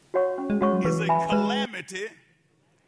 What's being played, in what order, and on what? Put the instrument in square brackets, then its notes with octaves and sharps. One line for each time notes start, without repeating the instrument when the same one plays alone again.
[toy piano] F#4 C#5 F#5 C#6
C#4
[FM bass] G#3
[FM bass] G#3 [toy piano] F#4 C#5 F#5 C#6
[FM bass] F#3
[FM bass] E3 [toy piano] B4
[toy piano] E5 G#5 B5
[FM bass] G#3 [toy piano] B4